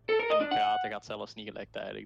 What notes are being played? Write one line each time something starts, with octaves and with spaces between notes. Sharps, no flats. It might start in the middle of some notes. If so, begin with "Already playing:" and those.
A4
A#4
D#5
D4
F#5